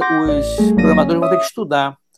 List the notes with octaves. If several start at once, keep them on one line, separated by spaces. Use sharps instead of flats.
F#5 C6 D6 G6 A#6
A1 D5
G3 A3 G#4
G1 F#3 A#3 D4 A#6 D#7
C#4
C#5 E5 D#6